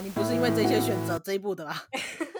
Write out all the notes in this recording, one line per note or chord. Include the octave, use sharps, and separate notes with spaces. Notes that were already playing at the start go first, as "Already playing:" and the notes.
A2 E4
E3
A2
E3 F#4
A2
E3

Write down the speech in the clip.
你不是因为这些选择这一步的啦？